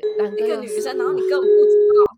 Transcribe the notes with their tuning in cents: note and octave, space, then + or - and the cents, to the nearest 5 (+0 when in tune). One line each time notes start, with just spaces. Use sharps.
G#4 +40
F#4 +25
G#4 +5